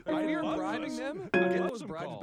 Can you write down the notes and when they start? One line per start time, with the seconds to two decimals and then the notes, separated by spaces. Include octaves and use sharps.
0.08 D#4
1.34 F#3 F4 G#6 D#7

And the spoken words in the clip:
If I'd we are bribing us- them, I'd get love those bribes calls.